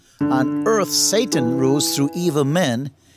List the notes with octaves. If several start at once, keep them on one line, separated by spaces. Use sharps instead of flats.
D3
E3